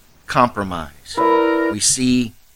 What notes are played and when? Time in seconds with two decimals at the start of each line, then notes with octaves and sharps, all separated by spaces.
1.17 E4 A#4 B4 D5 E5